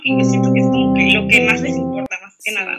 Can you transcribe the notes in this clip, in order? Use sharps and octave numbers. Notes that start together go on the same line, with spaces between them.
B2 G3 C4
E2 C3 G3
F2 C3 E3 B3
C4